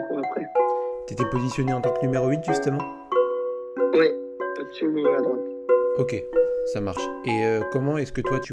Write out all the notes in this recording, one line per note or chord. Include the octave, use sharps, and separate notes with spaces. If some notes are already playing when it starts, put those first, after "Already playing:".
Already playing: E4 C#5 E5
F#5
F#4 B4 G#5
E4 C#5 C#6
B5
B5
F#5
F#4 B4 E5
E5
C#4 E4 G#4 C#5 F#5
B5
F#4 B4 C#6
C#4 F#4 B4
F#4 C#5
C#4 F#4 B4
F#4 B4
E4 B4
C#4 F#4 C#5 B5
G#5
F#4 C#5
F#4 C#5